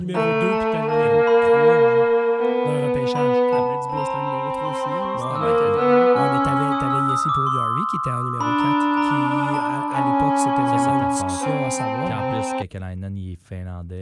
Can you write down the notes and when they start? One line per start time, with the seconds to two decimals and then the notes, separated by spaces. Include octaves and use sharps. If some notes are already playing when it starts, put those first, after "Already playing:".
0.14 A3 A#5
0.52 A5
0.89 A#3 A5
1.27 B5
2.39 B3
3.15 B3 B5
3.53 A5
3.90 C4 A5
3.97 A#5
4.05 A5
4.27 B5
4.65 C6
4.84 C6
5.02 C#6
5.22 D6
5.35 E6
5.40 A#3 D#6
5.78 B3 E6
6.15 C#4 F6
6.34 E6
6.72 D#6
6.90 E6
7.09 D#6
7.29 D6
7.47 C6
8.41 D4 B5
8.60 A#5
8.97 A#5
9.54 A5
9.92 C#4
11.41 C4 G#5
11.80 A5
12.17 C4 A#5